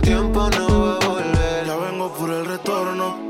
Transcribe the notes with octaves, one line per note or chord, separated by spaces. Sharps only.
A3
G#3
G3
D#3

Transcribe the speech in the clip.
tiempo no va a volver Ya vengo por el retorno.